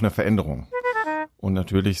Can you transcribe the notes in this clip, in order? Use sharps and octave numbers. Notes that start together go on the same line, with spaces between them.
B4
B4
A4
D#4